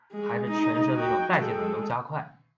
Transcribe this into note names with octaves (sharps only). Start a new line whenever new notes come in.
G#3
D#4 D#5
F#4 G5
G#3 A4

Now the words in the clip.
还是全身的这种代谢能都加快，